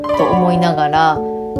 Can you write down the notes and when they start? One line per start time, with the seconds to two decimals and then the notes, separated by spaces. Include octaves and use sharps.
0.04 C6
0.09 D5
0.14 B5
0.19 C#5